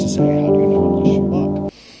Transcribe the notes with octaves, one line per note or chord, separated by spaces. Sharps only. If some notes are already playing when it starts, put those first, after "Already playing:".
Already playing: G1 F2 G3
D3
G3
F2
G1
D3